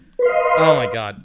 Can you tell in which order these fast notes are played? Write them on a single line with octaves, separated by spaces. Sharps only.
B4 C6 F5 D#5